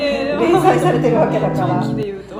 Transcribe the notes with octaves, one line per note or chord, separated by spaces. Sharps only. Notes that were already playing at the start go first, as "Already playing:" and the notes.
Already playing: C#4 B4
A#3
F3
D3
D#3
C4
G3 C#5
C5
D#3
B4
C3 C#5
A3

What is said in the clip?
連載されてるわけだから。長期で言うと。